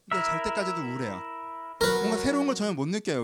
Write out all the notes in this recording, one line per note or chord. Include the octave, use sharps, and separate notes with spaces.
E4 A#4 E5
F#3 A#4 B4